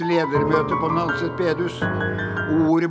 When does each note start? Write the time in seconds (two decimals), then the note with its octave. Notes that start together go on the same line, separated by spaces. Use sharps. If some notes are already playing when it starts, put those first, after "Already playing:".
0.02 A5
0.13 A#5
0.24 B5
0.35 E1 D2 D3 A#5 C6
0.53 C6 D6
0.71 B5 C#6
0.90 C6 D6
1.09 F6 G6
1.81 G#1 F#2 D#3 F#6 G#6
2.00 F#6 G#6
2.18 G6 A6
2.37 F6 G6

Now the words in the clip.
ledermøte på Nanset bedehus. Ordet